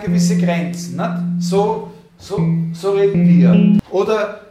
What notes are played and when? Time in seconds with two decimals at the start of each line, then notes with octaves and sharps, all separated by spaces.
0.07 F3
2.38 E3
3.14 F3
3.53 G#3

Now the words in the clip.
gewisse Grenzen. So, so, so reden wir. Oder